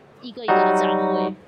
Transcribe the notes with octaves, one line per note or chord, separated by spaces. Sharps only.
F#3 G3 D#4 F#4